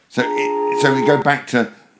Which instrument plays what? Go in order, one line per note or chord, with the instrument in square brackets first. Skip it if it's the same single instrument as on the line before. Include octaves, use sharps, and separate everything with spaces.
[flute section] D4 F4 G#4 G5 A#5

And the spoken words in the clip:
So, it, so we go back to